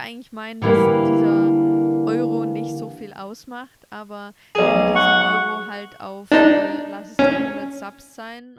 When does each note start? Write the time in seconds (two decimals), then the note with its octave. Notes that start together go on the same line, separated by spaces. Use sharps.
0.62 D3 E3 G3 A#3
4.55 B1 G#4
4.95 F#5 C#6
6.32 D4 D#4
7.19 C#4